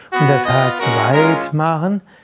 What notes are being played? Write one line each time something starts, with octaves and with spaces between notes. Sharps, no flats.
B3 F#4
B3 F4 D#5
G#3 C#4 F#4 A#4
G#3 C#4 F4 A#4